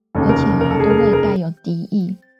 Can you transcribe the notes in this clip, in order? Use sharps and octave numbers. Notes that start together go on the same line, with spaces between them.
F1 D#2 C#3 A4
A#4
A#4
A4
G#4
A#4
G#4
A#4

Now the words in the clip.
而且啊，都会带有敌意。